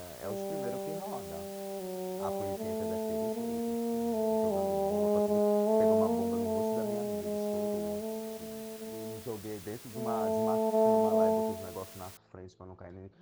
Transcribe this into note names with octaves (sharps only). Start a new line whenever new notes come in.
G3
G3
F#3
G3
A3
A#3
A3
G3
G#3
G#3
A3
A#3
A3
G#3
G#3
A3
A3
A3
A3
A3
A3